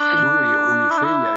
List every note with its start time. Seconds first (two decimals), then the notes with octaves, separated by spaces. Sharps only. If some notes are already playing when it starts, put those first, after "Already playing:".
Already playing: D4
0.91 E4
0.98 D4
1.04 E4